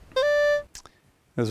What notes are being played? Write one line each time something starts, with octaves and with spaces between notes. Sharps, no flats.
C5
D5